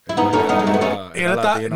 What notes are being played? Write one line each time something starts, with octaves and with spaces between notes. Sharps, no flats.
E4
B3 D#4
A3 C#4
B3 D#4
G#3
A3
B3
A3 C#4